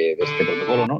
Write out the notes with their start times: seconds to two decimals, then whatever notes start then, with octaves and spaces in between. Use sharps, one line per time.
0.22 D3
0.69 A5